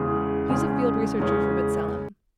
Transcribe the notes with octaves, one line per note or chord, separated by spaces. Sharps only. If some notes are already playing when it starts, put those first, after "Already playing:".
Already playing: E2 C#3 G#3 C#4 G#4
E2 C#3 G#3 C#4 G#4
E2 C#3 G#3 C#4 G#4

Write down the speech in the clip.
He's a field researcher for B'Tselem,